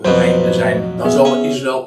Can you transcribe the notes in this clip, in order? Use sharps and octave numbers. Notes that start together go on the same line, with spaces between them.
F2 B2 F#3 B4 C5
B3 G#4 E5
C#4